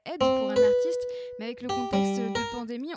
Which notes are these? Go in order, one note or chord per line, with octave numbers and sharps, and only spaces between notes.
C4
B4
G4
G3
A#4